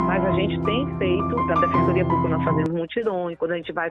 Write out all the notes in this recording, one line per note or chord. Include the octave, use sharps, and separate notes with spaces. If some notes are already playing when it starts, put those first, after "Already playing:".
Already playing: C2 C3 F3 B5 C6
F2 E3 C6
D6
F2 E3
D6
C6
D6
F2 C3 E3 C6
B5
C3 E3 C6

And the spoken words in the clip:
Mas a gente tem feito, na Defensoria Pública nós fazemos mutirões, quando a gente vai